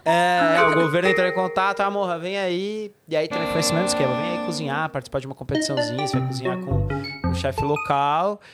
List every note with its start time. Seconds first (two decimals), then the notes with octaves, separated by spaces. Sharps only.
0.07 A#5
0.37 D4 E6 F#6
0.57 G#4 A4 C6 D#6 F#6 C#7
1.05 G#4 A#4 G5 A#6 C7 D7
3.32 A#3 C4 D4
5.55 D#4
5.77 D4
5.98 G4
6.13 C3
6.45 F#3
6.71 G1
6.90 C#3
7.04 C#7
7.24 F2
7.58 A4
7.76 D#6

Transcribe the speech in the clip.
É, é, o governo entrou em contato, ah, morra, vem aí. E aí também foi esse mesmo esquema, vem aí cozinhar, participar de uma competiçãozinha, você vai cozinhar com um chefe local.